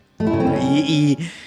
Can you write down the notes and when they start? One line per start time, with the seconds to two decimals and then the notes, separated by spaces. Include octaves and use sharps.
0.20 A3
0.27 E4
0.33 C#3
0.40 C4
0.47 C#4